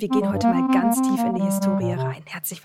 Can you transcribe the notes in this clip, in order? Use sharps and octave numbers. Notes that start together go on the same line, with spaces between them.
C4
G3
G2
A#3
C4
C4
A#3
C4
A#3
A#3
G3
G3
A#2
C3